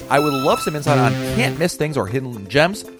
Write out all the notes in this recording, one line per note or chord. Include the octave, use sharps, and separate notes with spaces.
E6
C3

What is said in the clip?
I would love some insight on can't miss things or hidden gems.